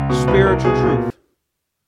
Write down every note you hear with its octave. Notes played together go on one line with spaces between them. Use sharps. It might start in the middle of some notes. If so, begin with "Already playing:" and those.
Already playing: C#2
B2
C2 B4
C2 A#4
B2 G#4
A#2